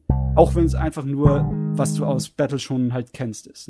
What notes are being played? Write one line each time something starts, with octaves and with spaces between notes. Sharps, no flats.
C2
A#1 D3 D#3 G3
D#3 G#3